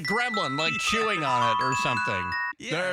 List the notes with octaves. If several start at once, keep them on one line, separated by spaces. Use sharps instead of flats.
B6
E6
E7
D#6
A6
B5
C#6
G#6
E7
F#6
A#6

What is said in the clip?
gremlin like chewing on it or something. Yeah.